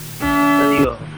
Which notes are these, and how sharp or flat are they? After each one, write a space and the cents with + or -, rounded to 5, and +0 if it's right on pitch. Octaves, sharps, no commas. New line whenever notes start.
D4 -45 E5 +15